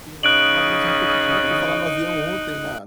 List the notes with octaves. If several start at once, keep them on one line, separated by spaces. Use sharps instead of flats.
C#3 D#4 F#6 D7 F#7